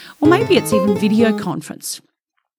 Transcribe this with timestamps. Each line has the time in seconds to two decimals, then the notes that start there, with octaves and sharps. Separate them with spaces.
0.25 C3 G#4
0.41 A4
0.49 D#3
0.57 A4
0.72 C4 C5
0.87 G#4
0.96 C3 A4
1.20 G#3 G#4